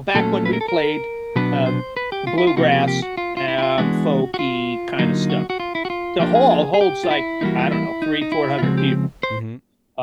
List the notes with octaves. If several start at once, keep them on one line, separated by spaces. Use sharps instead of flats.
A#2 F#3 A3 C#4 A4
B4
A#4
A4
A#4
B2 F#3 B3 D4 B4
C5
B4
G4
F4
E4
F4
C3 F3 A#3 F#4
G4
G4
F#4
F4
F4
E4
E4
F4
E3 G#3 B3 D4 F#4
F#4
F4
D3 F#3 A#3 D#4
F#4
F#4
F4
E4
F#4
F4
F3 A#3 D4 G4
G#4
G#4
G#4
G4
F4
E4
E3 G3 A#3 D#4 F#4
F4
E4
D#4
D#4
E4
F4
C#3 F3 G#3 C4 F#4
G4
C5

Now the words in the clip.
back when we played, uh, bluegrass, um, folky kind of stuff. The hall holds like I don't know three four hundred people. Mm-hmm.